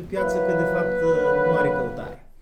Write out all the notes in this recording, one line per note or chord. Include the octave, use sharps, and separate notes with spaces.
F#3 A#3 E4 B4
D3 F#3 A#3